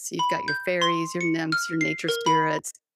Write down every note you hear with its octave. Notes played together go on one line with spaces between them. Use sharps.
B5
G6
C6
C#7
F6
C7
A#4
B5